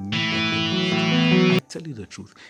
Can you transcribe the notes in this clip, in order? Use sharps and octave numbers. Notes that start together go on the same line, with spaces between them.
A2 E3
A2
A2
F#3
A2
B3
F#3